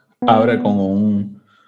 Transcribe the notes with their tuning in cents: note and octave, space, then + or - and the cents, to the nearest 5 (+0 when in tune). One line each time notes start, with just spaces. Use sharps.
B3 -5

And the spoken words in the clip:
abre con un